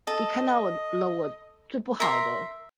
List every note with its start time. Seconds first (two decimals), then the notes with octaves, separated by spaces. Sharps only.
0.07 A4 D#5
2.00 A#4 E5 A#5 C6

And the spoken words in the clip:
你看到我了我最不好的、